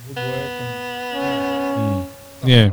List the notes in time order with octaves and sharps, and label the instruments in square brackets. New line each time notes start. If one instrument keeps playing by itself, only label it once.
[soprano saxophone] B3
[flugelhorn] C#4